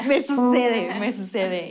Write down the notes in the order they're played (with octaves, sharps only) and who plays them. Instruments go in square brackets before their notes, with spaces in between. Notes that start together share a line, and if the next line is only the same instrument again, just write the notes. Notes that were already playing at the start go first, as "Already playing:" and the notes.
[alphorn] B3